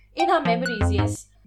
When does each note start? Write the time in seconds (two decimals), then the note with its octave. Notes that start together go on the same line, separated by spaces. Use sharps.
0.20 G5
0.45 F3
0.66 F#6
0.81 F2
0.98 G#2